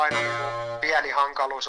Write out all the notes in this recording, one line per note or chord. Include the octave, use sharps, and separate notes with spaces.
A#2